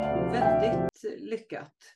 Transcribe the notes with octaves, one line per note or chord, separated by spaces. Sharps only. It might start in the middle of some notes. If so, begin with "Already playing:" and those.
Already playing: D2 D5 F5
C3 F3
D2 E5 G5
C3 F3